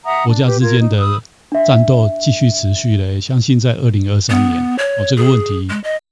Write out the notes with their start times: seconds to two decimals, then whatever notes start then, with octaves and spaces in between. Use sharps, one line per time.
0.05 E5 F#5 A#5 D#6
0.28 D4
0.46 G4 B4
0.62 F4 A#4 G#6
0.79 D#4
0.99 B5 D#6 E6
1.52 D4 E5
4.30 B3
4.79 C#5
5.17 G#4
5.70 G#3
5.84 D#5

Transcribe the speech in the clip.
国家之间的战斗继续持续呢，相信在二零二三年哦，这个问题